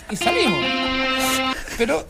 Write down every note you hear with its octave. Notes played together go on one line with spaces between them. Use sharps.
F4
C4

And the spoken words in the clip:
y salimos. Pero,